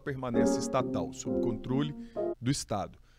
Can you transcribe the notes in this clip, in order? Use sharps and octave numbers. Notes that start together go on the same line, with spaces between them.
G3 A#3 C#4 G#4
C3
G3 C4 F4
A#3
F4 G#4 D#5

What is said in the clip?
permanece estatal, sob controle do Estado.